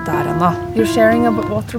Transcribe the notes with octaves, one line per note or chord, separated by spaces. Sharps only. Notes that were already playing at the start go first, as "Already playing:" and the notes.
Already playing: E4
F4
E4 F4
D#4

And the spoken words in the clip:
der ennå? You're sharing a water